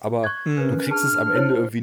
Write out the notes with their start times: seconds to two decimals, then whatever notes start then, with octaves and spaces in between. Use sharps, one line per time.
0.24 C#6 F#6 G#6
0.57 C#4 A#4 B4
0.91 D4 G#4 A5 F6
1.34 E4 C5 C#5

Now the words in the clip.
aber mhm. du kriegst es am Ende irgendwie